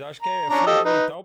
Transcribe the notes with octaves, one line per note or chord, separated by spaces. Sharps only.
A#5
C#4 D4 A#5
G4 A4 D#5
D#4 B4